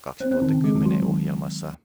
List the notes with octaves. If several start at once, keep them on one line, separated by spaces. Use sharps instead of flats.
C4
C4
D#3
C#3
G#3
D#3
F#3
D#3